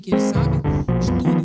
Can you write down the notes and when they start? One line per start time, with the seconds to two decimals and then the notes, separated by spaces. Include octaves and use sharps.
0.12 G#3 C4
0.35 D2 A2 C#3 E3
0.64 E1 C2 G2 D3
0.88 A#1 B2 F3
1.07 C2 F#2 F3 B3
1.25 D#3 F3 B3